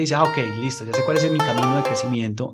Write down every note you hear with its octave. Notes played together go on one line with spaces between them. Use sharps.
A#4
C5
C5
A4
F4
G4
C4